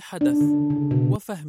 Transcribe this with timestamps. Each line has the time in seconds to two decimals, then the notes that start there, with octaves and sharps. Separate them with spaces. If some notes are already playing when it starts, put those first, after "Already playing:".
0.21 D4
0.41 D3
0.70 C#3
0.91 B2